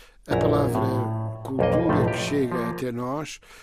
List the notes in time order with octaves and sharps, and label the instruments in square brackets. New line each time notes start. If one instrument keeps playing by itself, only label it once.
[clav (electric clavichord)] A#1 F#2 E4 A#5
A2
B1 F2 A#3 D#5
B1 A2 C3 F3 A3
G4
F3 A#3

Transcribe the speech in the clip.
a palavra cultura que chega até nós